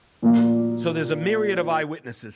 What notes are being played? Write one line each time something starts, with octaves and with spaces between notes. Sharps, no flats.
A#2 F3 A#3